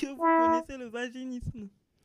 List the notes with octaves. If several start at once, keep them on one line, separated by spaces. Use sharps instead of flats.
E4